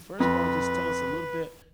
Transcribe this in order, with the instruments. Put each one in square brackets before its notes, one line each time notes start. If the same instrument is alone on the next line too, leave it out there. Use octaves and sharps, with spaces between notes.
[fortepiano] F2 [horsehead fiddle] B4